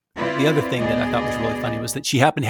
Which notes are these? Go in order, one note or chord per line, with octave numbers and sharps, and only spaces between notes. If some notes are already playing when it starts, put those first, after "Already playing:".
C4 E4 F4 B4 D5
D2 B2 B3 G#4 D5 D#5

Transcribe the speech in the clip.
uh, the other thing that I thought was really funny was that she happened to